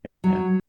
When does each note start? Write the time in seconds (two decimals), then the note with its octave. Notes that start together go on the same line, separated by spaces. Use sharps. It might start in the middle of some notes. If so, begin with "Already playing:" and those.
0.24 F#3